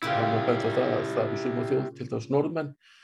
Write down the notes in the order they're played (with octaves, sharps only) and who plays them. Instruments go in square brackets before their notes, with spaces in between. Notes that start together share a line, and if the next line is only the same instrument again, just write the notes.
[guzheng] A#2 C#3 C#4 [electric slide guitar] E4 G4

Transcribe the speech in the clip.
Það má benda á það að það eru suma þjóð til dæs norðmenn